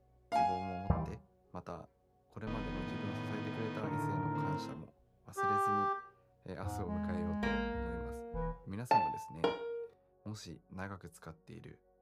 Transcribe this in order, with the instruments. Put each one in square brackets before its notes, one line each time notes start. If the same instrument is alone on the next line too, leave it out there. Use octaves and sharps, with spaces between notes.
[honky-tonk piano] F5 G#5
[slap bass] D#2 E3 G3
[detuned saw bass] F1 [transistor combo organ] D#3 B3 D#4
[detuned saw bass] A2
[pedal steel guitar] D3 D#3 [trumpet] A#4
[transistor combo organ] C4
[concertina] G4
[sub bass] E2 [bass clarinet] G#2
[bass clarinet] G#3
[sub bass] A1 [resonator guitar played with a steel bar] A#3
[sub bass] B1
[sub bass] E1 [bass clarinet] E3
[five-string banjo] A5
A#4